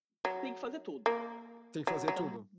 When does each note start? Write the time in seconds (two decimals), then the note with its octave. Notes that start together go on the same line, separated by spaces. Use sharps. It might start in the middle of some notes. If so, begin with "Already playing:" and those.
0.25 F#3
1.06 A#3
1.87 F#3
2.08 F#3